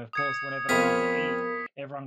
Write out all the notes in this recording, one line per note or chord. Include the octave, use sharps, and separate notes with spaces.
D#6 G#6 C#7
F2 B3 G#4 A#4 F5 B5 B6